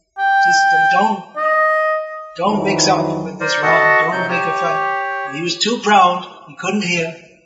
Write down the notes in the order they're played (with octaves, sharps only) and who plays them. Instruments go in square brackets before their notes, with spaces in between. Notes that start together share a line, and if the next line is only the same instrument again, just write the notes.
[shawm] G5
D#5
[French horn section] F2 D#3 E3 F#3
[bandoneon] A#4 C5 D5
F#4 A4 D#5 F#5 A5
C3 F#3 D#4 G6
G4 C#5